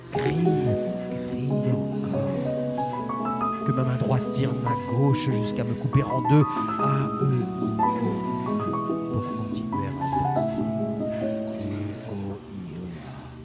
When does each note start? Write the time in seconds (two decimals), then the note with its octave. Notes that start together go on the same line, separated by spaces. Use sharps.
0.15 G#4
0.24 D#3 F#4
0.45 G#3 F#4
0.66 B3 D#5
0.87 F#3
1.09 B3
1.30 B2
1.50 G#3
1.71 C#3
1.92 G#3
2.13 C#3 C#5
2.35 B3
2.45 D#5
2.56 B3
2.77 B2 G#5
2.93 B5
2.99 A3
3.09 C#6
3.20 A3
3.25 E6
3.41 A3 D#6
3.61 A3
3.82 A3
4.04 G#3
4.24 B3
4.46 C#3
4.66 B3 B5
4.88 B3
5.10 D#3
5.31 G#3
5.51 B3
5.73 G#3
5.93 D#3 C#6
6.10 D#3 B5
6.25 A5
6.36 D#3 D#6
6.56 A2 D#6
6.68 E6
6.78 G#3 D#6
6.99 A2
7.21 F#3
7.41 F#3
7.62 A2
7.79 A5
7.83 B3 B5
8.05 F#3
8.25 B2
8.46 G#3 C#6
8.60 D#6
8.68 E3
8.73 C#6
8.89 E3
9.10 B3
9.30 A2
9.52 A2
9.72 C#3 B5
9.94 C#3
10.01 A5
10.12 C#3 G#5
10.25 F#5
10.36 A2 E5
10.58 A2
10.79 G#3
11.00 A2 D#5
11.21 A2 C#5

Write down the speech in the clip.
Crie, crie encore. Que ma main droite tire ma gauche jusqu'à me couper en deux. A-E-I-O-U pour continuer à danser. U-O-I-E-A,